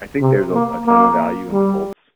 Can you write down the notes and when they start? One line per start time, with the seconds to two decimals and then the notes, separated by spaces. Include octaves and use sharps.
0.21 C3
0.54 A#3
0.86 A#3
1.51 G3